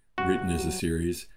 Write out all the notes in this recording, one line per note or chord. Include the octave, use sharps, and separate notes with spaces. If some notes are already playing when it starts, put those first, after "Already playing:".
G2 F#4
F#3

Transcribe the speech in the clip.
written as a series.